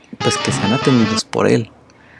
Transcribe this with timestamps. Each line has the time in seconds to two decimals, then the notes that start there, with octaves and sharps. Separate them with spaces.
0.21 G#4
0.36 D#4 D5
0.49 C#2 B2
0.64 A4
0.83 B4 D#5
1.04 A3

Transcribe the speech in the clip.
pues que sean atendidos por él.